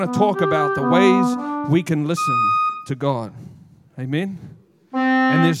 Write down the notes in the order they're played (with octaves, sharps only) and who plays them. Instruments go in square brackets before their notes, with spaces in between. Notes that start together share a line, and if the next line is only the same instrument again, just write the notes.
[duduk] B3
G4
B3
D4
[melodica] D#6
[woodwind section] C4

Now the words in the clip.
to talk about the ways we can listen to God. Amen. And there's